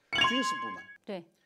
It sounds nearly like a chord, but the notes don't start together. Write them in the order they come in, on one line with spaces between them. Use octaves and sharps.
C#7 F#7 G#6 F7 C6